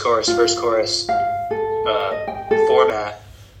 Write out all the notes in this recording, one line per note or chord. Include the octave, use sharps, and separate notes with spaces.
F4
F5
A4
D#5
G5
A4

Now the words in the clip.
chorus verse chorus uh, format